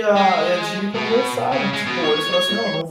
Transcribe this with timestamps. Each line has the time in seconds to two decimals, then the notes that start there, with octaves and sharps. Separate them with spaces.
0.16 G#3
0.94 B2
1.51 C#3
1.73 G#3
1.85 B2
2.04 C#5
2.33 C#5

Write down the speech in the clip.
a, e a Jeannie conversaram. Tipo, eles falaram assim: não, vamos